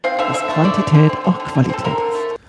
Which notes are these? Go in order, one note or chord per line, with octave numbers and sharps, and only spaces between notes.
C4 F5
D3 E5
D3 E5
A3 E5
D3 D5
D3
D3
C4
D3
D3
D3
C4 A4
D3 A#4
D3
A3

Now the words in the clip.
dass Quantität auch Qualität ist.